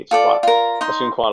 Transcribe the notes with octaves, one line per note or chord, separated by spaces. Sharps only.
F4 A4 D5
F4 A#4
D#4 C6